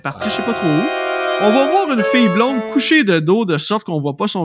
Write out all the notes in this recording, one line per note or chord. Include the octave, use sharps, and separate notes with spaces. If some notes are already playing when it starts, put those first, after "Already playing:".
E4 F#4 G4 C5 D#5 F5
A4 C#5
A3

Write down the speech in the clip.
partie je sais pas trop où. On va voir une fille blonde couchée de dos de sorte qu'on voit pas son